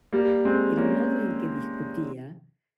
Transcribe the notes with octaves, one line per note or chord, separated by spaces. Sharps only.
G3 A#3
G#3 C4
A#3 C#4